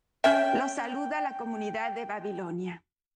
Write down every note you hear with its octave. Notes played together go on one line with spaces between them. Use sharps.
C#4 E5 G5